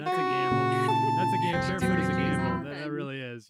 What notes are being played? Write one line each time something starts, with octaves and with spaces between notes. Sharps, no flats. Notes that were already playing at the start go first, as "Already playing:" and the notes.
F#4
A#2 C#3
A5
F1 C2 F2 C4
E2 A#2 F#3 C4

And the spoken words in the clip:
that's a me. gamble. That's a gamble. Barefoot is a gamble. That, that really is.